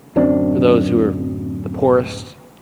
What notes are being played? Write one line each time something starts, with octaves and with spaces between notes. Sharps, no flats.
D1 F#2 C4 D4